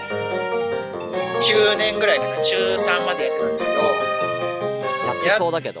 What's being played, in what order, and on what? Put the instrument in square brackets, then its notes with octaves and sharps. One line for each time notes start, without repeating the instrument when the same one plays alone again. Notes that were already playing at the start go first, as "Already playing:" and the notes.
Already playing: [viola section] A#4
[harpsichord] G#2
F#3
A#3
C3
F2
[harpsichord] F#3 [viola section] C#5
[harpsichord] A#3
C3
F2
[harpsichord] G#3 [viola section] D#5
[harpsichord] C4
D#3
D#2
[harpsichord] G#3 [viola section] C#5
[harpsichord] C4
D#3
D#2
[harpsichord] F3 [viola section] D#5
[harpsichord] G#3
C3
F2
F3
G#3
[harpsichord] C3 [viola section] C#5
[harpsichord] F2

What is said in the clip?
うん 9年ぐらいかな。中3までやってたんですけど、やってそうだけど。